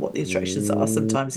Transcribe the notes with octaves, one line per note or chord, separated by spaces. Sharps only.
F#2
G#2
A2